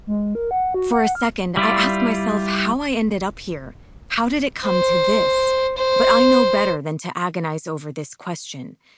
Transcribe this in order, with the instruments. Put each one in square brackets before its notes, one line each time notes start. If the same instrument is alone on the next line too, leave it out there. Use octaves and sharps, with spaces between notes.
[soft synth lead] G#3
A#4
F#5
F#4
F#5
F6
[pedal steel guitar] G3 E4 F4 D5
[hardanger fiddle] C5
C5